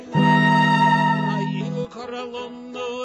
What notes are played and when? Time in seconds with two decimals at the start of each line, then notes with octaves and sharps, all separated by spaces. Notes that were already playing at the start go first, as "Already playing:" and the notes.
0.15 D#3 G3 B3 A#5